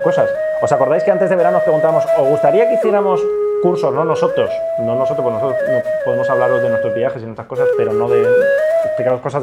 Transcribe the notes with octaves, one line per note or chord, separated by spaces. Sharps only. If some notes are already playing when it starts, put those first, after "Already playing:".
Already playing: C#5
D#5
D#5
E5
E5
E5
F#4
G#4
A#4
B4
C#5
E5
D#5
C#5
D#5
D#5
C#5
B4
G#4
G#4
G#4
B4
C#5
D#5
E5
D#5